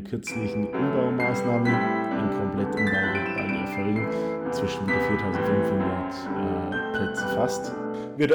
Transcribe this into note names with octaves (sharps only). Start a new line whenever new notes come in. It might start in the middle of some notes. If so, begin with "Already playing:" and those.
E2 C3 E3 D7
F#2 F#3 A3
C3 G3 B3 C7
A2 G3 C4 E4 B6
C3 G3 D4
E2 D3 A3
B6
A6
G6
G2 F#3 C4 E4 F#6
D7
E7
D7
C3 G3 D4 D7
C7
F#2 E3 A3 E4 C7
E2 C3 E3 B3
E2 C3 E3 B3 B6
A2 E3 G3 C4
F#2 F#3 C4
G2 D3 G3 D4
B2 A3 C4 G6
F#6
E2 C3 G3 B3 F#6
B2 A3 D4